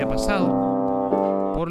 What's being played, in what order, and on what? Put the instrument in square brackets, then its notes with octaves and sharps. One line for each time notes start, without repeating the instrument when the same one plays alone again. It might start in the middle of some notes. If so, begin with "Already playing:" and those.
Already playing: [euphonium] A2 [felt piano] C3 G3 C4
[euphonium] G2 [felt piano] C3 G3 C4
[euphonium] G2 [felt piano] G3 D4 A4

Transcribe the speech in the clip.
ha pasado, por